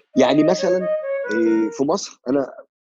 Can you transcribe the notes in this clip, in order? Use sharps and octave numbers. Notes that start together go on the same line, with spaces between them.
D#5
D#5
C#5
D#5
C#5
B4
A#4